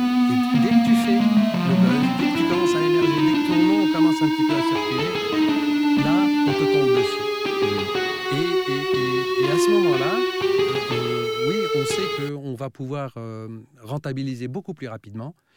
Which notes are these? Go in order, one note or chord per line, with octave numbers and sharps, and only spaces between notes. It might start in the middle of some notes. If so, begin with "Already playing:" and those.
Already playing: B3
A#3
A#3
A#3
A#3
G#3
A3
F3
F#3
B3
C4
D4
E4
F4
E4
D#4
D4
D#4
E4
G#4
A4
G#4
D#4
D4
D4
G4
G#4
G4
G#4
G#4
F#4
F#4
F4
F#4
G4
G#4
G#4
A4
G#4